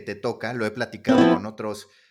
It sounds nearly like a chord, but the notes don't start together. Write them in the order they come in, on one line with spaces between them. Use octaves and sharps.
C4 B4 B3 E4 F3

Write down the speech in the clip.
te toca, lo he platicado con otros